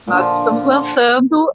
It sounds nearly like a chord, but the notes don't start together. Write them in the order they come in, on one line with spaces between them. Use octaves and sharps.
A#2 D3 F3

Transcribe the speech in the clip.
Nós estamos lançando